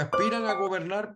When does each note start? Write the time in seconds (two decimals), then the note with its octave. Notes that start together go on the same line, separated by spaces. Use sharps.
0.13 C5 D6
0.49 G5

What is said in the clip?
aspiran a gobernar,